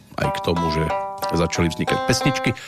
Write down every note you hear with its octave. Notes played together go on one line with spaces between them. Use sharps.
G3
E4
G3
G3
B2
C4
C4